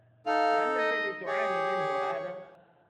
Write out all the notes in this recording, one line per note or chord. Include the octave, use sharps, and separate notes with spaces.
D#4 A4 F5
D#5
G4 G#4 C#5